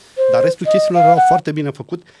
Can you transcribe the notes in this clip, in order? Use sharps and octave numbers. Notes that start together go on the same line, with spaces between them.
C5
D#5
F5
F#5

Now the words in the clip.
Dar restul chestiilor erau foarte bine făcut.